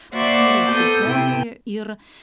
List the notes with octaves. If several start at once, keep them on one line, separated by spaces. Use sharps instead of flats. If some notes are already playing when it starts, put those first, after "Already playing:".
A#3 F#4 C5 D5 E5 F#5
B3 A4 D#6 G6
C3 E4 G5